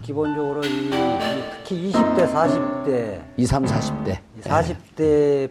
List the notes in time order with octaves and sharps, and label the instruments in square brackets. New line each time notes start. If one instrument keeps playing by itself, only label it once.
[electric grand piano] A5 F#6
[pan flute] D4
[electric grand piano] F2 F#5 [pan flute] E4 [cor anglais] G4 [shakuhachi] D5
[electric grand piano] A#2 A3 [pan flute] D5 [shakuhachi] D#5
[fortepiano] F#2 A#2 A#3 C4 D#4 E6
C3 D4 C#5
G#1 D2